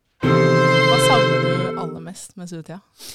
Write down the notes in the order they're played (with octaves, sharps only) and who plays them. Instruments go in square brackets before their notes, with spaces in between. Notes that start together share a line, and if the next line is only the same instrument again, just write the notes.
[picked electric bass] C3 D#3 [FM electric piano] E3 B3 G4 [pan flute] A4 [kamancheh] C5 C6